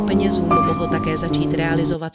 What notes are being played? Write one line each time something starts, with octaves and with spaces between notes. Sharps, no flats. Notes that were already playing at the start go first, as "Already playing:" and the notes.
Already playing: G#1 G#3
F#2
G#1 D6
G#1
D3
D3